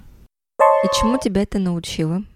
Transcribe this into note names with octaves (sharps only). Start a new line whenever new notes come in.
C5 C#5 D#5 A5 C6 C#6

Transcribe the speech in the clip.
И чему тебя это научило?